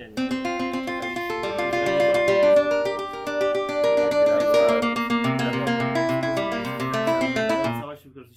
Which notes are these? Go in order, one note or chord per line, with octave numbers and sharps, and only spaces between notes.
C4
C4
F4
C4
C4
F4
F4
F4
A4
G3
F4
F4
G3
F4
F4
G3
D4
D4
A#4
G4
G4
A#4
D4
G4
G4
D4
A#4
D4
D4
D4
D4
A#4
A#3
A#3
A#3
A#3
C3
A#3
C3
A#3
C3
E4
C3
E4
G3
A#3
C3
C3
A3
E4
C4
A3
E4
A#2